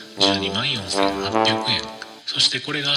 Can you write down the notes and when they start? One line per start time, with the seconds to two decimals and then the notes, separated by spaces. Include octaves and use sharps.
0.19 G2
0.94 G2
1.32 A2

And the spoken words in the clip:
12万4800円。そしてこれが